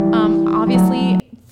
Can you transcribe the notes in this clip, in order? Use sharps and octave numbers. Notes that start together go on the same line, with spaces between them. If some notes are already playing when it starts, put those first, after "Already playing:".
Already playing: E3 G3
G3
F#3 A3